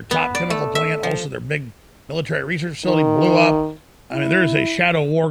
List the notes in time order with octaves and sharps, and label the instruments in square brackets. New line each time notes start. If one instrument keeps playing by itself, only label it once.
[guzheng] B3
D5
A3
E5
F3
[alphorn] D#3
E4